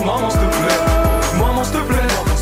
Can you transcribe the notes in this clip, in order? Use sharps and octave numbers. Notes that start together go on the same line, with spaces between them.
G#3 E4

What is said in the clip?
Maman s'il te plaît, maman s'il te plaît,